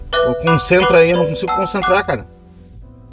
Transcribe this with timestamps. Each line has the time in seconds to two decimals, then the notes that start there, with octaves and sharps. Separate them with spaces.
0.13 B4 E5 D6 F#6
0.47 F#5 B5 D6 F#6
0.80 B4 F#5 B5 D6 F#6
1.14 B4 D5 B5
1.48 F#5 A5 E6
1.82 F#5 D6 F#6